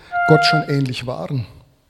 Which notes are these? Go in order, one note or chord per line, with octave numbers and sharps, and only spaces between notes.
F5